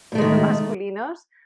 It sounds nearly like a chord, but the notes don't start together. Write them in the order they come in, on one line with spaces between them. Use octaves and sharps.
A2 A3 G#3 D#3